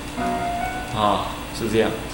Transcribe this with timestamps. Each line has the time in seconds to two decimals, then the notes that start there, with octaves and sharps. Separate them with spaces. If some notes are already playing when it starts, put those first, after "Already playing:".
0.17 B2 F#3 F5
0.39 F5
0.60 F#5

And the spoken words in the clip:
啊，是这样。